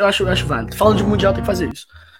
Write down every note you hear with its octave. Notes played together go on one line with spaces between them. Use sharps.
B1 F#2
C2 G2 A#2 C#3 A3 C#4
F#2 A#3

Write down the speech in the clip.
eu acho, eu acho válido. Falando de mundial, tem que fazer isso.